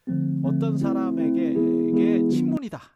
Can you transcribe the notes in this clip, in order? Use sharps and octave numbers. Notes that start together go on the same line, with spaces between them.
D3 F3 A3 C4
D3 F3 A3 C4
A3 C4 E4
A3 C4 E4
E3 G#3 B3 E4 G#4
E3 G#3 B3 E4 G#4
D#3 F#3 B3 D4 F4